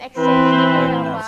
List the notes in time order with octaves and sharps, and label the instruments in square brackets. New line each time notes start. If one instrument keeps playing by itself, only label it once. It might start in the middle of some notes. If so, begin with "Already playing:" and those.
[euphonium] E3 [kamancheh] C4 [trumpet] B4